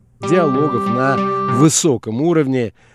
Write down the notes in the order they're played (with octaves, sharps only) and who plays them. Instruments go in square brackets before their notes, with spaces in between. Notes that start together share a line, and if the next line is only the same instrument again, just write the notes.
[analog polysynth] G3 [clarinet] G4
[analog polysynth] C3
G3
G3
C3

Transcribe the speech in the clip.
диалогов на высоком уровне